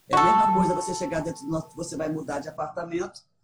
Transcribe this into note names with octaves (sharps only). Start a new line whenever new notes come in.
F#4 A4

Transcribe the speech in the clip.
É a mesma coisa você chegar dentro do nosso. Você vai mudar de apartamento,